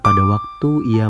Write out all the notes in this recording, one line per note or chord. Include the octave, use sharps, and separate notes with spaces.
D6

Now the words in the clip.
pada waktu Ia